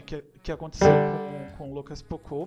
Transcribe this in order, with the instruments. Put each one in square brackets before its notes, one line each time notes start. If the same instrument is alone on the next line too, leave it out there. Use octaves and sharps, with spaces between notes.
[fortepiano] D3 G3